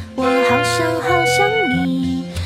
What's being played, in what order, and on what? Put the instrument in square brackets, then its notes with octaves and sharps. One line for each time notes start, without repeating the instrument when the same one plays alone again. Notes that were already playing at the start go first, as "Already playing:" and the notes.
[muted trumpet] F4 [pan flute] B4
[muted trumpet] F#5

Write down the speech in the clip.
我好想好想你。